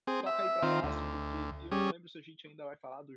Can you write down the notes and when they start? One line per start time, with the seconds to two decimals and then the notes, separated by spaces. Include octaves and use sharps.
0.07 C4 G#4
0.26 E5
0.63 D#3 C4 F4
0.83 D2
1.72 G3 C#4 G#4